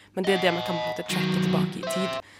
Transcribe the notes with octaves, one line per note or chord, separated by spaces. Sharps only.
D#5 F#5
D#3 F#3
C5 E5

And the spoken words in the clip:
Men det er det man kan på en måte tracke tilbake i tid,